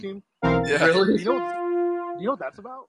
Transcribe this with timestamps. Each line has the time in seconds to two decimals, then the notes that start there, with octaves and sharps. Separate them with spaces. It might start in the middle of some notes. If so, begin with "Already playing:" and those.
0.42 B1 E3 C4 A#4 F5
0.63 A6
1.27 F4